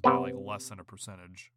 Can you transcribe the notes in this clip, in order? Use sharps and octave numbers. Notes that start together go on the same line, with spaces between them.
C3 B3 B4